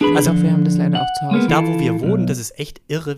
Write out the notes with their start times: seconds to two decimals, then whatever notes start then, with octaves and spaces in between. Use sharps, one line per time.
0.01 D4 G#4 B4 B5
0.23 D3 F3
0.95 F#5
1.31 G#3 A#3 B3
1.48 E3 F4 A4
2.03 B1 G#2